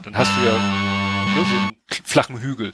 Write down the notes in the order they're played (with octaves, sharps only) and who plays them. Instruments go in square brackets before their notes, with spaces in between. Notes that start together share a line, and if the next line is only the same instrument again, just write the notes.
[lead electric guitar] G2 [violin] E6
[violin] C#6
[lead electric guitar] G2
G2